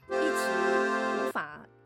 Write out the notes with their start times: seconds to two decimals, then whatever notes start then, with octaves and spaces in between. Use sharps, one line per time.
0.10 A3 C4 F4 G4 C5